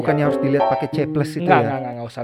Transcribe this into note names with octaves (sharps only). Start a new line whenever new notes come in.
A4 C#5 D#5 F5
C4 C#4 G4 A4
C#5 E5 G5 A5 A#5
D#3
C#4 F#5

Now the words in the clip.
bukannya harus dilihat pakai C plus itu enggak, ya? enggak, enggak, enggak usah.